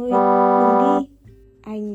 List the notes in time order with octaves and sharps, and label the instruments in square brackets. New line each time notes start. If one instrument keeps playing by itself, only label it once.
[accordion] G3 B3